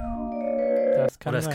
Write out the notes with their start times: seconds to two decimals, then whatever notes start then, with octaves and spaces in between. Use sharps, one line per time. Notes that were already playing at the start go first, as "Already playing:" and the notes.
Already playing: A#3 D#5 F5
0.14 D4 F#4
0.32 D5
0.41 A#3 C#5 D#5
0.58 B4 C#5
0.68 D4 F#4
0.76 C5 D5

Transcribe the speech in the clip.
Das kann Oder es sein.